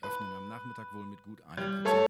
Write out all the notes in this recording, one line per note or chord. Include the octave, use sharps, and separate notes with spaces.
B4
G3
A3 A4 C#5